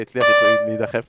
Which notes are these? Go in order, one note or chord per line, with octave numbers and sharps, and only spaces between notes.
D5